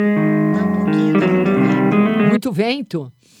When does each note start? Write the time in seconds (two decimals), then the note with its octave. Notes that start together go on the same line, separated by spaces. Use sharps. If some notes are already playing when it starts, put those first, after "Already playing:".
Already playing: G#3
0.16 D#3
0.53 F#2
0.87 D#3
1.15 G3
1.22 E2 F#3
1.46 G3
1.57 C3 D#3
1.69 G3
1.92 E2 G#3
2.06 A3
2.20 G#3